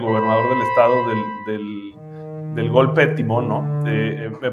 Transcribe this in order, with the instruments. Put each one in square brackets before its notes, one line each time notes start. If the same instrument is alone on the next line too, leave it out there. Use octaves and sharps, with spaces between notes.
[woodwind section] C5 B5
[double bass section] D#3
D3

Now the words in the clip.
gobernador del estado del, del, golpe de timón, ¿no? Eh, me